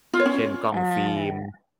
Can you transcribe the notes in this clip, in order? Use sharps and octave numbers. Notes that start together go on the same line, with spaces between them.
F4
C#5
C#4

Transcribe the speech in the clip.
เช่นกล้องฟิล์ม